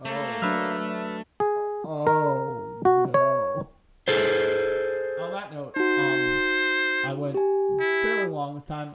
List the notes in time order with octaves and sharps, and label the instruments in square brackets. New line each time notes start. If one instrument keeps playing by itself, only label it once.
[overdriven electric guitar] A3 [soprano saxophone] A#3
[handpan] F#3 D4 [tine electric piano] B4 E5 F6
[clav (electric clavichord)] G#4
A#4
F#4
C#5
[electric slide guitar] G#4 A4 C5
[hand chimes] D#4 F#4 [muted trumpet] C5
[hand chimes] G4 G#5
[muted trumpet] E4